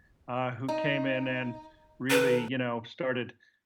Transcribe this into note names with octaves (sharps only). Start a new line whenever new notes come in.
D#4
D#3 A4 B4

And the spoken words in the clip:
uh, who came in and really, you know, started